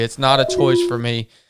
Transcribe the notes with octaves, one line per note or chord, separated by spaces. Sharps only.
E5
D#5
F#4
F4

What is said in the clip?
It's not a choice for me.